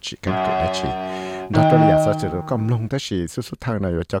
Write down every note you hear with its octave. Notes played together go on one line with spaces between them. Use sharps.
F#2
D#3
D#3